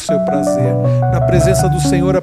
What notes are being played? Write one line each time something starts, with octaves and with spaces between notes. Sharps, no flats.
F#3 E5
F#5
D4
D5
B2
B4
B2 C#5
F#5
C#2
E5
C#2
E5
D3 F#5
C#4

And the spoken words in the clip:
seu prazer. Na presença do Senhor, a